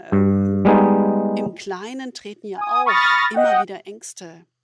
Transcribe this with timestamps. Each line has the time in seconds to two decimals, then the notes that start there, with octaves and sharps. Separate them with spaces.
0.12 G2
0.65 G3 G#3 B3 D#4
2.58 G#5 D#6
2.86 B5 C#6 D#6 F6 A6 A#6
3.34 D#5 F#5 G5